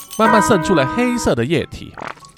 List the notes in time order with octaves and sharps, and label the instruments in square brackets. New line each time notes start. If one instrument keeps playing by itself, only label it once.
[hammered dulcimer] D#4 B4 D#5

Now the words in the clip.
慢慢渗出了黑色的液体。